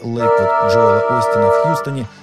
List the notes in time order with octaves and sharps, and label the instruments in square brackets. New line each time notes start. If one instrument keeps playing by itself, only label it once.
[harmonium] A#4 D5 E5